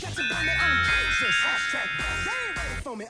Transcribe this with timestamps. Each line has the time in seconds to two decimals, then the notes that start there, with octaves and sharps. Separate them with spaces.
0.17 F#6 G6 A6 D#7 E7
0.40 A#6 C#7
0.59 E6 F6 G#6 A#6
0.85 G6 G#6 A#6 C7 D#7
1.09 F#6
1.25 G6 G#6 C#7 F7